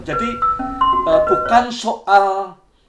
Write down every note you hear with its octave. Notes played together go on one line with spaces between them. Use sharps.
B4
E6
C#4
C6
F#4
D#5
B4
C#5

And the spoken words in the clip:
Jadi eh, bukan soal